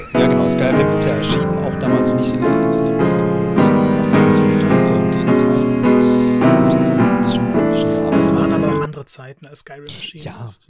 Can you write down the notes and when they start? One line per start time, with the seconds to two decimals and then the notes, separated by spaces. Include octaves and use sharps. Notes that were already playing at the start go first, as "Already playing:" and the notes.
0.14 C#3 F#3 B3 E4
0.71 G#2 D#3 G#3
1.29 F2 D3 G3
1.85 B2 G#3 C4 D#4
2.42 E3 A3 C#4 F4
2.99 C#3 F3 G#3
3.56 G#2 D#3 G3 B3
4.13 G2 D#3 G#3 B3
4.70 C3 F3 G#3
5.27 B2 G#3 C#4
5.83 B2 G#3 B3
6.41 C3 D#3 F#3 B3 E4
6.98 A#2 G3 B3
7.54 E3 A3 D4
8.12 G2 E3 G#3 C#4
8.68 D3